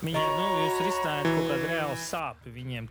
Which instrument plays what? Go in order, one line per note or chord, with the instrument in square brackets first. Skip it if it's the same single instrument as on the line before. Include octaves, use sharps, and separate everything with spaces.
[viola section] F#4 C#5 B5 [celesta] D#5 C#6 [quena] A#5
[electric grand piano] E3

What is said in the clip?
Viņiem, Līdz... nu, jūs risinājāt kaut kādu reālu sāpju viņiem.